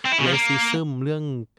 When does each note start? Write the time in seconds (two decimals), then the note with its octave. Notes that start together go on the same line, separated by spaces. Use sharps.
0.05 C4
0.12 E4
0.18 C#3
0.25 F3
0.32 A#3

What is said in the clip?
racism เรื่อง